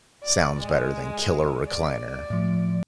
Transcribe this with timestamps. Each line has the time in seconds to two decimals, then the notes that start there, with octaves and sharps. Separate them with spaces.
0.23 D5
0.58 G#3
1.68 D5
2.30 A2 F3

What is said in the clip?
sounds better than Killer Recliner.